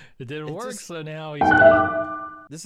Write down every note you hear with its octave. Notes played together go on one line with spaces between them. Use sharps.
G5
F#6
E5
D6